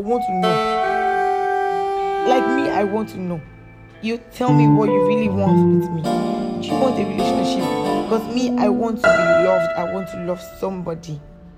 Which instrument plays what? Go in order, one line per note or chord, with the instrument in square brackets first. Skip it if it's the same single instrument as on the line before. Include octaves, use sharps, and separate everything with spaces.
[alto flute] F#5
[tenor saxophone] A3
G4
[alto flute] E4
[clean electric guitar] D3
B4
G2
F3
[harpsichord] A#1 A#2 G3 G#3 A#4 F5
D3 G#3 A#3 C#4
A3 A#3 C4 F4 G#4 F#5
D3 A3 B3 E5 A5 C#6
D3 G3 G#3 E4 F4
[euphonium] B3
[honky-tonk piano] E5 F6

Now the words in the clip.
want to know. Like me, I want to know. You tell me what you really want with me do you want a relationship? Because me, I want to be loved. I want to love somebody.